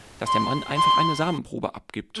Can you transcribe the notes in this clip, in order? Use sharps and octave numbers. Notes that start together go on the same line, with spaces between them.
C6
C6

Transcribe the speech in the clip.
dass der Mann einfach eine Samenprobe abgibt.